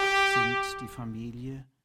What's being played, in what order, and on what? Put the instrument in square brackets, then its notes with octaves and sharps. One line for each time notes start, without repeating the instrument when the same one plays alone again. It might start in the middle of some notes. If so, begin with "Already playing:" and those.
Already playing: [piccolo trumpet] G4